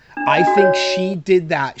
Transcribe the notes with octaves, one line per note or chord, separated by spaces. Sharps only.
D4
D#5
D4
F#4
C#5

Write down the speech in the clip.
I think she did that.